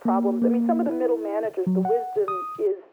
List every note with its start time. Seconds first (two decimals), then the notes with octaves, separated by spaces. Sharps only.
0.05 A#3
0.42 A#3
0.89 E4
1.67 F#3
1.85 F#5
2.28 D#6